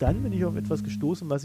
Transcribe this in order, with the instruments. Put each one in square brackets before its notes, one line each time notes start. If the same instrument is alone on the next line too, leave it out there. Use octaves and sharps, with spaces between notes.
[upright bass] G#2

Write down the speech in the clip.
dann bin ich auf etwas gestoßen, was